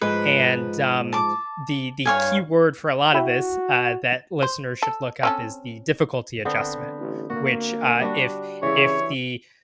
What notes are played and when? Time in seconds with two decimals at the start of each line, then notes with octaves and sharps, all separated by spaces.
0.01 G#2 F3 G#3 B4
1.13 A5 D6
2.05 G2 C#5 F5 G#5
3.13 E4 F#4 G5
4.43 C5
4.82 A4
5.23 C4 C#4 A4
6.45 D3 B3 C4
6.99 A1
7.30 A#3 F#4
8.01 G3 D4 F#4
8.63 C#3 E3 E4 C#5